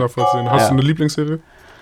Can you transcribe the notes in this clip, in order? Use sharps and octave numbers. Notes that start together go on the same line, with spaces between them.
C5 C#5 F#5 G#5 D6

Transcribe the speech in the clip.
nachvollziehen. Hast Ja. du eine Lieblingsserie?